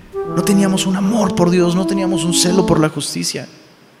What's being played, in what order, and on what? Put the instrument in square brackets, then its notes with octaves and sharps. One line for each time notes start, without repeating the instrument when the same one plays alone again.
[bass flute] G4
E3
G3
A3
E4
E4
E4
C#4
A3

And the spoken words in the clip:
No teníamos un amor por Dios, no teníamos un celo por la justicia.